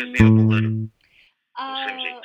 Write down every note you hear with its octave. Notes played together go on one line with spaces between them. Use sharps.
A2